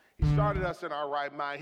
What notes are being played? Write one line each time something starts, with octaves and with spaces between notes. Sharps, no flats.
D3
E3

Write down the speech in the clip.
He started us in our right mind.